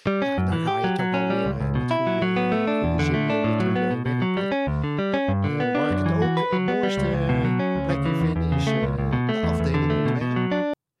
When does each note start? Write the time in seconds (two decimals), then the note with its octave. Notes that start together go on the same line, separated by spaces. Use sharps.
0.07 G3
0.22 C#4
0.38 F#2
0.52 E3
0.67 G4
0.84 F#3
0.99 F#3
1.14 C#4
1.30 G3
1.45 C#2
1.60 C#2
1.75 B2
1.91 E4
2.07 F#3
2.22 F#3
2.36 B3
2.52 A3
2.67 D4
2.84 E2
2.99 D3
3.14 A3
3.30 D4
3.44 A2
3.60 F#3
3.76 B3
3.91 B2
4.06 B2
4.22 F#3
4.37 G3
4.52 C#4
4.67 D2
4.84 D3
4.99 G3
5.14 C#4
5.28 G2
5.44 D3
5.60 B3
5.75 D4
5.91 F#2
6.06 E3
6.22 F#4
6.37 B4
6.53 F#3
6.68 B3
6.83 G3
6.98 C#2
7.14 C#2
7.29 B2
7.45 F#3
7.59 C#4
7.76 D2
7.90 C#3
8.06 E3
8.21 E2
8.36 E2
8.52 C#3
8.67 A3
8.83 C#2
8.98 C#2
9.13 B2
9.29 A3
9.43 E2
9.60 E2
9.74 D3
9.90 A3
10.06 B2
10.21 B2
10.36 F#3
10.52 D4